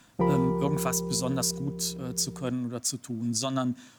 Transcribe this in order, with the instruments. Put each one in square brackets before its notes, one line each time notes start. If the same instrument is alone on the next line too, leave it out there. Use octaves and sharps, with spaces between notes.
[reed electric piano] C#2 F3 G4 A#4 B5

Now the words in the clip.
ähm, irgendwas besonders gut äh, zu können oder zu tun, sondern